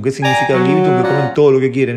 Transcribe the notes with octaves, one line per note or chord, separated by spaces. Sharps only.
D5 G5 G#5 A#5
F#3
C#4 F4 D5 F#5 A#5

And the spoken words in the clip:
¿Qué significa ad libitum? Que comen todo lo que quieren.